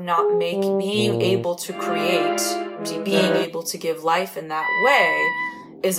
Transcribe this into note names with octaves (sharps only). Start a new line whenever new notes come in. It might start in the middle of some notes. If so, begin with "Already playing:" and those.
G#4
G3
A#2
G#3 E4 F4 G4 D5 F5
E3 G#3
E3 F3 G3 D#4 C#5 F#5
B5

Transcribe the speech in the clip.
not make being able to create being able to give life in that way is